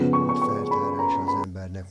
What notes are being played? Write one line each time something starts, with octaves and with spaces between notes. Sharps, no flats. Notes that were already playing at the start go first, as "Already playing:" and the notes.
Already playing: C#3 F3 B3
C#6
C#6
C#6
B5
A#5
B5